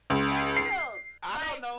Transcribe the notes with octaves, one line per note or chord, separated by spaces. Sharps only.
C#2
C7